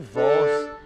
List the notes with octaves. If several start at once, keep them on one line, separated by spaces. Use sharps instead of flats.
D4 A4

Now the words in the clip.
vós